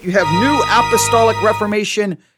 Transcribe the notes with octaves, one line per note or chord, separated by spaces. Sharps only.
G#1 A#4 D#6 B6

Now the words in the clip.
You have New Apostolic Reformation